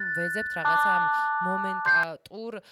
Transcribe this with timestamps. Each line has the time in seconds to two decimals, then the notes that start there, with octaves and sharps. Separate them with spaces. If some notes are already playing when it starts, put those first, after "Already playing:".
Already playing: F#6 A6
0.65 A5 D6 F#6
1.86 C6 G6 C7